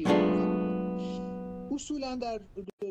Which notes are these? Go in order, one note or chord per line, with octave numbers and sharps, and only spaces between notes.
F#3 G#3 A3 B3 D4 F4